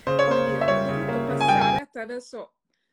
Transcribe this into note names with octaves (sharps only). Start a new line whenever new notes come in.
C#3 C5
C#5
A#3 C5
C#3
E5
G3 C#5
C#3
A#3
C#3
G#5
G3 G5
G#5